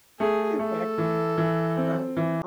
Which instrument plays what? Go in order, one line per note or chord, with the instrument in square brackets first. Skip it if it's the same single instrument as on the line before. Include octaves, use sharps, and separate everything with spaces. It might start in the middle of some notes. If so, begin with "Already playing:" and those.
[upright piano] A3 [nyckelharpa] G#4
[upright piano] A3 [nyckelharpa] A4
[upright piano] E3
E3
C4
E3